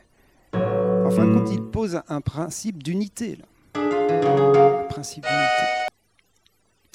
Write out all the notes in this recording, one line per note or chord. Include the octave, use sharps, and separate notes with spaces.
A1 F#3 G#6
A2
D4 G#4 E5
F4 F5
E3
C#3 F#3
G#4
F#3 A#3 F4 F5
D#5 F#5